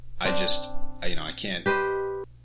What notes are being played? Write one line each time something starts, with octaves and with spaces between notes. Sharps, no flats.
C4 D4
G4 B4 C5 D#5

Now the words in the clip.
I just, I, you know, I can't.